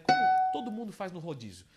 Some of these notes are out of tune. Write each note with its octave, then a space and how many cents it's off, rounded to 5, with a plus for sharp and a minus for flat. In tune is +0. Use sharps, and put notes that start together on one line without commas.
F#5 +20